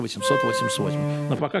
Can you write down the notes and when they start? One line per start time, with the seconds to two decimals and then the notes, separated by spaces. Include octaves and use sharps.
0.21 C5
0.76 D3